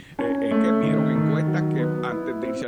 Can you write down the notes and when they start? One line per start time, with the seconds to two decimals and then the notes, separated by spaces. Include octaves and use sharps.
0.19 C#4
0.51 A3
0.83 D#3
1.15 D#3
1.47 F#3
1.79 B3
2.11 E4
2.42 C4